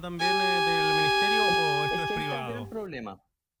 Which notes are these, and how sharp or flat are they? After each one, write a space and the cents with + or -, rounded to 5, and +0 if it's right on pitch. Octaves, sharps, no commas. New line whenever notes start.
G4 +0 G#5 +0